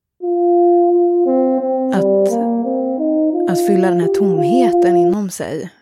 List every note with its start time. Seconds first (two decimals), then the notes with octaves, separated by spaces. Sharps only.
0.23 F4
0.92 F4
1.26 C4
1.60 C4
1.95 G3
2.30 A#3
2.65 C4
2.99 D#4
3.33 F4
4.02 G4
4.37 F4
4.71 F4